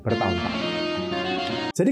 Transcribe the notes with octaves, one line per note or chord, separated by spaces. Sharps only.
A3 F4
A3
A#3
F2 C4
C#4
F3 D#4
F3
F#2
C#4 F4
F#4
C#4
F4
A#2 D#4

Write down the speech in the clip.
bertahun-tahun. Jadi